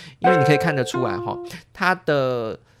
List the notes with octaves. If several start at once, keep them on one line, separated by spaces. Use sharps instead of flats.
A4 C5 F#5
F4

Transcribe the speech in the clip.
因为你可以看得出来哈，他的